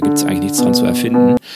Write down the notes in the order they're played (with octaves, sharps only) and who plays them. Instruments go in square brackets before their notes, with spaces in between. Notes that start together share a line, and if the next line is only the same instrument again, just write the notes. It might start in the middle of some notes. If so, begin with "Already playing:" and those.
[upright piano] D3
B2
B2